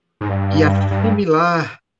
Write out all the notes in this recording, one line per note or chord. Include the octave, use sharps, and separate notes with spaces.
G#2
G2
G2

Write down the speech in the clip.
e assimilar